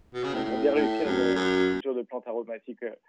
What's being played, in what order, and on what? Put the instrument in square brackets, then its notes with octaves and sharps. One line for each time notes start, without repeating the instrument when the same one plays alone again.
[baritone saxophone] B2
C#3
A2
A2
A2
F#2
F#2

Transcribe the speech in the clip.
Donc, pour bien réussir une, une culture de plantes aromatiques